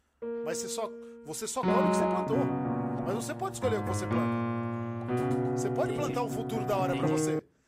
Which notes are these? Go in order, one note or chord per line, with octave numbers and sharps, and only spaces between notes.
A#3
F#3
G#3
F#3
G#3
C#3
B2
B2
A#2
G#2
G#2
A#2
B2
C#3
B2
D#3
C#3
B2
B2
C#3
D#3